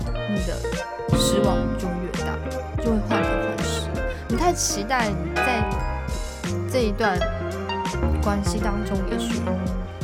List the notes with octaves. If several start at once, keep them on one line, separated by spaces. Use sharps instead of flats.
C#3 F3 A3 C4
G#3 A3 D4 E4
D#4 B4 F#5 G#5
G#6
E5
A#5
D#2
F3
A#3
F#3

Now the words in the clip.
你的失望就越大，就会患得患失。你太期待在这一段关系当中，也许